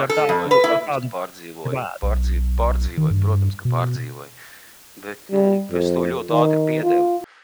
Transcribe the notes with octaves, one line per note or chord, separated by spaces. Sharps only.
A4
F2
B4
E4
B1
D#3
G2
B2
G3
F2
D#3
F4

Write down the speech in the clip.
ar tādu protams, tādu- ka pārdzīvoju. Pārdzīvoju, pārdzīvoju, protams, ka pārdzīvoju. Bet nu, es to ļoti ātri piedevu.